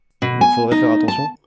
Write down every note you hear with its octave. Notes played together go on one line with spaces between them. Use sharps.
B2
G#5
D#4
A5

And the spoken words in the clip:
Donc faudrait faire attention.